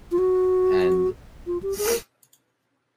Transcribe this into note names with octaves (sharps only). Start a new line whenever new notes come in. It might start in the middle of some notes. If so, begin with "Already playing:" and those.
F4
F#4
F4
G4
G#4
A#4